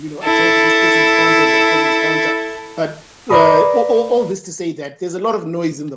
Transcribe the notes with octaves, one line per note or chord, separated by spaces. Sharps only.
E4 A4
A#4 B4 D5 A#5 B5 D#6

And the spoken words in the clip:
you know attack this person's counter and that person's counter. But uh, all, all this to say that there's a lot of noise in the